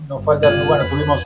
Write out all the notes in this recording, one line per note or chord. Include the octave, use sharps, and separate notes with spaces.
G1
C3 F4 G#6 D#7 F#7
F2 B4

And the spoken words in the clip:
Nos faltan, bueno, tuvimos